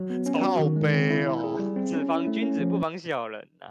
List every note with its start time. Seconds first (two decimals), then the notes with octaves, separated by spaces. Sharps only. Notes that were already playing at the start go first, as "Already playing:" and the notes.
Already playing: F#3
0.10 B3
0.26 C#4
0.43 F#4
0.59 D#3
0.76 G#3
0.94 C4
1.10 E4
1.27 E4
1.44 G#4
1.59 G3
1.76 C4
1.93 C#4
2.10 E4
2.27 A3
2.43 C#4
2.59 F3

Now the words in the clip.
靠背哦，只防君子不防小人呐。